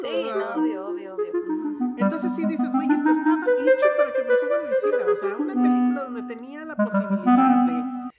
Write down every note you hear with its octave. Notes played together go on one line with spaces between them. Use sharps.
C5
G4
D#4
F4
G#4
F4
D#4
D4
B3
G3
B3
G#3
B3
C4
D4
D#4
D#4
B4
C5
D5
D5
C5
B4
D5
C5
G#4
B4
G#4
G4
D4
B3
G#3
G3
G3
B3
C4
B3